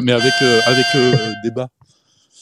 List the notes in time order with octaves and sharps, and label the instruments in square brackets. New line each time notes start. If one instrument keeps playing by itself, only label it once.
[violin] F5 G6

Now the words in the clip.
mais avec euh, avec euh, débat.